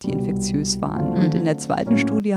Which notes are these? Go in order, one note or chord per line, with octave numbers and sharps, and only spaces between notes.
C2 B2 G3
D3 F#3 A3 C4 F4
A2 F#3 A#3 C#4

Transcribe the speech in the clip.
die infektiös waren. Mhm. Und in der zweiten Studie